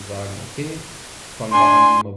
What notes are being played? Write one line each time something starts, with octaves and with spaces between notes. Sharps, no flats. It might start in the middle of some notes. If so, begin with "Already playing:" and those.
D4 G#5 C6